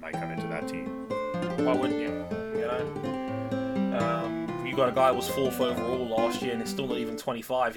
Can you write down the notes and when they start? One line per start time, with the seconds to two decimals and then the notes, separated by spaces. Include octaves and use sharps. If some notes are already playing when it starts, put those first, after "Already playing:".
0.13 E3 G5
0.37 A3
0.62 C4
0.86 A3
1.10 D4 C5
1.34 F3
1.42 F4
1.50 G4
1.58 D4 A4
1.74 G4
1.83 D4
1.90 A4
2.07 F2
2.31 A3
2.55 F2 A4
2.71 A4
2.79 D3
2.87 A4
2.96 G4
3.03 C4 F4
3.14 G4
3.28 A2
3.51 C4
3.75 G3
4.00 E3 E4
4.24 E3
4.48 C3 F4
4.72 D4 E4
4.86 G4
4.96 F2 F4
5.12 G4
5.20 F2
5.29 C5
5.45 B3 D5
5.61 E5
5.69 F2
5.77 F4
5.93 D4
6.17 B3 F4
6.34 F4
6.41 B3 G4
6.65 G3
6.90 D4 A4